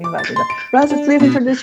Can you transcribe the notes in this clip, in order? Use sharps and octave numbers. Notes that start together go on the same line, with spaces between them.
D6
A6
C6
D7
D4
B2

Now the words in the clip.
inviting them. Francis, please introduce